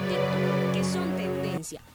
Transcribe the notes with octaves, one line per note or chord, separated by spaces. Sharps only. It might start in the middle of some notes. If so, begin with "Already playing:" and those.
Already playing: F#2 C#3 F#3 B4 D5
F#2 C#3 F#3